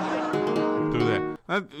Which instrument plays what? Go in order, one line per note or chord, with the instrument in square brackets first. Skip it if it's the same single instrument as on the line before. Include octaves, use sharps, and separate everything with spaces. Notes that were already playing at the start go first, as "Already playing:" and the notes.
Already playing: [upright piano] F#3 D#4
D#4
[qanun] G#3 [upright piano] F#4
[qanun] A#3
[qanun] G#3 [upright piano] D#4
[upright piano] D#3
[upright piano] D#3 [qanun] F#4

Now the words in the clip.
对不对？那